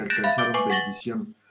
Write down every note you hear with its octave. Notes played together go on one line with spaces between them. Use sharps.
F#6 G6 A6 A#6 D7 E7
E5 F5 B5 A6
D6 G6 A6 D7 G7
B4 G#5 C#6 D6 C7
F#5 C#6 A6 A#6 F#7 G7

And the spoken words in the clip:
alcanzaron bendición.